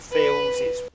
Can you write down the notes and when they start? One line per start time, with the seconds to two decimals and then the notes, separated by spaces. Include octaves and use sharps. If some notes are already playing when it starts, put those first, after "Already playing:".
0.12 B4